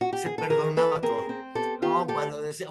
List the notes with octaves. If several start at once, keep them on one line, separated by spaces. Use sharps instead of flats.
F#4
G4
G#4
A4
E3 G#4 A#4
E3 A4 B4
C4 G#4 A#4
C4
B3 G4 A4
B3 F4 G4
D2 G4 A4